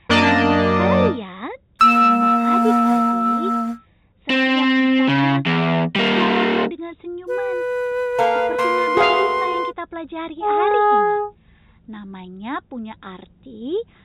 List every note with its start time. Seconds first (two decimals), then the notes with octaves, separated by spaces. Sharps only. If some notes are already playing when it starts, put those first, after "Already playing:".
0.09 F#2 A#3 D4 D5 D#5 A5
1.81 A#3 E6
4.30 C4
5.08 C#3
5.46 E2
5.96 G3 A#3
7.28 B4
8.18 A#3 A4 A#4 F5
8.58 A#3 C6
8.97 A3 A#3 F#4 G#4 F5
10.42 G#4